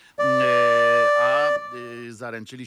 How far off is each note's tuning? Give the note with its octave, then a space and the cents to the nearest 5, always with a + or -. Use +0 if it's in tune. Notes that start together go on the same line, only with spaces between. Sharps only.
D5 -5